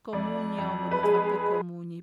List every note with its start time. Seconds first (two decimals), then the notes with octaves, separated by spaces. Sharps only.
0.13 F2 D5
0.58 F2
0.91 B4
1.03 G#3 G#4